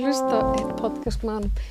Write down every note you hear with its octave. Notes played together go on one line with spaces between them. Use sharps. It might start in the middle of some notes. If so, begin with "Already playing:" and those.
Already playing: C4
A2 F#3 A3
A2 F#3 A3 D4